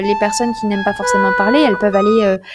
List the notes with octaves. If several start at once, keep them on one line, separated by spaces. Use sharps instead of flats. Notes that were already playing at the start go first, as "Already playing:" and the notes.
A5
G#5
B4
D#6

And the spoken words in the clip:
les personnes qui n'aiment pas forcément parler, elles peuvent aller euh,